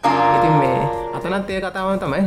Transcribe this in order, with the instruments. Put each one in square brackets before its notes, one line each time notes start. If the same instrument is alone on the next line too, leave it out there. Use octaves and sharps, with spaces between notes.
[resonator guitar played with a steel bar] C#3 F#3 A#3 D4 F4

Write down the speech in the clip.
ඉතින් මේ අතනත් ඒ කතාව තමයි.